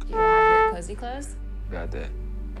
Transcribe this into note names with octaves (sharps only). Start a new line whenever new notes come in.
A4